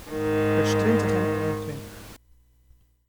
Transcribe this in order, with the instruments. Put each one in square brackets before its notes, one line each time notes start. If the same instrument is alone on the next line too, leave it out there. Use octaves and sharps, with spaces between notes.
[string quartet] G#2 D#3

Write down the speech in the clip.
vers 20 en 21.